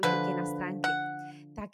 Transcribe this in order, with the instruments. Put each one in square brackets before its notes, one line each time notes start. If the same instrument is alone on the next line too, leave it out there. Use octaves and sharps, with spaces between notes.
[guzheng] D3 F3 [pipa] B4
[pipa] F#5